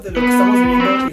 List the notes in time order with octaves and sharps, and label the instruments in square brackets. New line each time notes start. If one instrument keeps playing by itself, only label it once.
[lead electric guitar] B3
C4